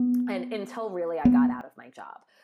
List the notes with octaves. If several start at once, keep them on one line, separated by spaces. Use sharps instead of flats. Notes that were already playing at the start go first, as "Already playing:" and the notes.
Already playing: B3
B3